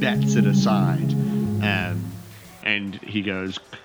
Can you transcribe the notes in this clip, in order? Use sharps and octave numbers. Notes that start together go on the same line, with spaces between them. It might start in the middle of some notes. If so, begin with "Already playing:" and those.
Already playing: G#3
C#3
G3
E3
C#3
G#3
F3
G#2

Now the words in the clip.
bats it aside, um, and he goes,